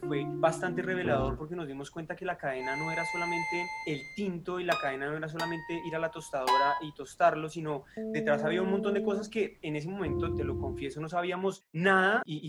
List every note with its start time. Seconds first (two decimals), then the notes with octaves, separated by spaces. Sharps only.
0.03 D3 D4 D#4 F4
0.67 E3 B3
1.05 F#2 B2 A3 D#4 A4 F#5
1.20 A1 A2 E6
2.61 A5 C7
4.72 D#6
5.39 A#5
6.47 G#5 B5
7.97 A3
10.06 C2 F2 G#2 F4